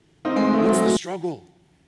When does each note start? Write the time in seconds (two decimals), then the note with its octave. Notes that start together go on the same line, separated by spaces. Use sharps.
0.25 C4 D#4
0.36 G#3 C4
0.47 G#3
0.53 A3
0.58 G#3 C4
0.69 F#3 A3
0.80 G#3